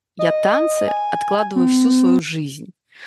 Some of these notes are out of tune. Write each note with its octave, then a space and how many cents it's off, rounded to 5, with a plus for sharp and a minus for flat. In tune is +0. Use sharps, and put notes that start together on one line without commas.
D#5 -10
G#5 -5
C4 -35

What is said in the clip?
я танцы откладываю всю свою жизнь.